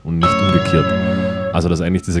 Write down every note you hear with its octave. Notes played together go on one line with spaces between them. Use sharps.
F#2 A2 C#5 E6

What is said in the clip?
und nicht umgekehrt. Also dass eigentlich diese